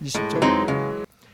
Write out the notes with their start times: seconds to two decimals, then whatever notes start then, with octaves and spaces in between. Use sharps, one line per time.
0.15 A2 G#3
0.35 E3
0.42 F#3 G#3 C4 D#4
0.68 C#3 G#3